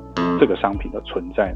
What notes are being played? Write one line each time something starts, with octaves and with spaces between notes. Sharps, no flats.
F2